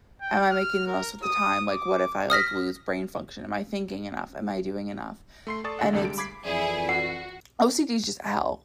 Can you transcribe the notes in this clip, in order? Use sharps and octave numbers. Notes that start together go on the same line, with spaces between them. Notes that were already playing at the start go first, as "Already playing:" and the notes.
G5
F6
A#4
D#6
D6
D#6 F6 A#6 B6
A3 C6 C7
A4 D5 A5 C#6 D#6 A6
D3 G#3 E5 F#5
C2 F2 D3 A3 G4 A5
G3 G#3 D7
B5 D6 G#6 B6 C7
F2 E3 E4 G#4 D5
F#4 F#5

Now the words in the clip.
am i making the most of the time? Like what if i like lose brain function? Am i thinking enough? Am i doing enough? And it's ocd is just hell.